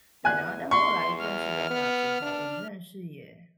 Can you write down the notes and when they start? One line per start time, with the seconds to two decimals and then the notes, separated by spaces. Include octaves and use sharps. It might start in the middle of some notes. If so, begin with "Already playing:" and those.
0.25 E2 G#5 F#6
0.71 C6 C#6
1.20 F6
1.70 B3
2.22 D4